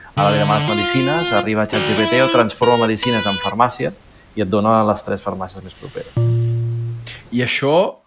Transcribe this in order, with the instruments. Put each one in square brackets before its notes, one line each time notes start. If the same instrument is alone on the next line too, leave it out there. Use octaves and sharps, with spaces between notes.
[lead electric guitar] D3
F4
F#4 D5
E4
A#4
[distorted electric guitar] B4
[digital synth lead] A#2